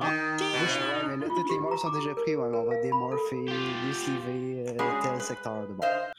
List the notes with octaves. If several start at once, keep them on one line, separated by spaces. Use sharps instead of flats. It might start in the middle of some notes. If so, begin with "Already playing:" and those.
D#3
B2
F4
G4
A#5
D6
A#4
A#4
F5
B5
A4
F4 G4
G3 G#3 C#4 F#4 G#4
B4
C5 D#5 F5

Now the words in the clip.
OK! Ouais, ouais, mais là, toutes les morts sont déjà pris, ouais, mais on va démorpher, désliver euh, tel secteur de bord.